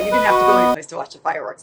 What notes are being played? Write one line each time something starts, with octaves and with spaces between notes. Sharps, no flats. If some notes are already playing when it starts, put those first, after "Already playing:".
Already playing: D#5
B4
F#4
B3